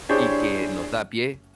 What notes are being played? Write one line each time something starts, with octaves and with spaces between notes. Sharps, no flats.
D4 E4 G4 G#4 C5 C#5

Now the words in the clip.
y que nos da pie,